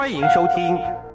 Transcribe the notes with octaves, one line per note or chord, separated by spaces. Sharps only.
F5 F#5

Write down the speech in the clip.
欢迎收听